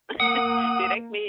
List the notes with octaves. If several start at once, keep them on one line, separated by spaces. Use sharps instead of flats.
A#3 F#5 D#6